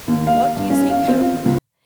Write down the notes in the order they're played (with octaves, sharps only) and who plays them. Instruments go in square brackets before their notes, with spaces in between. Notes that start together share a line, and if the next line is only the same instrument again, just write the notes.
[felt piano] D#2
F5
G2
C#4
F5
C4
F4
C#2